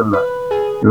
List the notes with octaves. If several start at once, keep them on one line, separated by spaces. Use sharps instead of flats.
B4
G#4